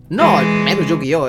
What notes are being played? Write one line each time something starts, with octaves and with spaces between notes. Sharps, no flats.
E3 G#3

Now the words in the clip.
no, menos Yu-Gi-Oh!